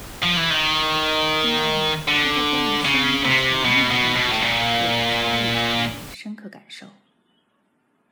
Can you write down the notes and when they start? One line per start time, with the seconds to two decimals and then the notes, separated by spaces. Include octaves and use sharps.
0.23 F3
0.37 E3
0.50 D#3
2.08 D3
2.85 C#3
3.25 C3
3.65 B2
3.90 B2
4.16 B2
4.31 A2
4.42 A#2